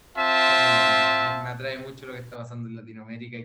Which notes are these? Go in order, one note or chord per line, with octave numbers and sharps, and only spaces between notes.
C4 F4 E5 A5